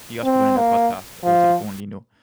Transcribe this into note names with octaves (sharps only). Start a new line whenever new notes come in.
C4
A#3
F3